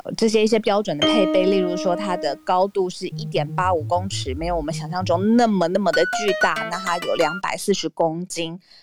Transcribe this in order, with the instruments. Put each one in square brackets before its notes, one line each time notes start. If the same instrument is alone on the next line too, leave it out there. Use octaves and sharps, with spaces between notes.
[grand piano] D#4 G7
[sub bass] D#3
D3
D#3
F#2
A2
G2
A2
E2
G1
D#3
G#2
A2
[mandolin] F#6
F5
D#5
F#6
A3
E5
E5
D5
F6